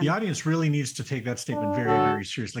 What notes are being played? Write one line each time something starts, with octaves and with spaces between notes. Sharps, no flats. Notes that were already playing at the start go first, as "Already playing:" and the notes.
D4
D3 F#3 F#4 A4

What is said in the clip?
The audience really needs to take that statement very, very seriously.